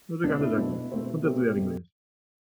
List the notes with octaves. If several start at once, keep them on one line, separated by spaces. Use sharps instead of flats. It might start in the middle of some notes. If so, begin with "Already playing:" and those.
B2 A3 C4 D4
E4
B2 A3 C4
B2 A3 C4
B2 A3 C4 G4
B2 A3 C4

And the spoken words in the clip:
No sé qué haces aquí. Ponte a estudiar inglés.